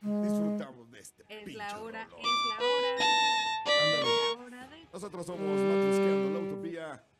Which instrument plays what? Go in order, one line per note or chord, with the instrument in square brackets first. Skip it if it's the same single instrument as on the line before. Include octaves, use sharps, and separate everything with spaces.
[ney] G#3
[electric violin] D6
B4
A5 A#6
D5 B6
A#4 C#6
[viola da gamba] G3